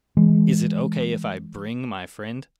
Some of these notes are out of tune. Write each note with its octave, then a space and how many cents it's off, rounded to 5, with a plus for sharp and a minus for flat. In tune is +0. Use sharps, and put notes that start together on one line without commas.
E3 +0 G#3 +0